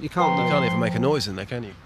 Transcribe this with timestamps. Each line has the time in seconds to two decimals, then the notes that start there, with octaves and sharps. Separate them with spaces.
0.19 F3 B4 G5 A#5 C6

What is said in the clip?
You can't. You can't even make a noise in there, can you?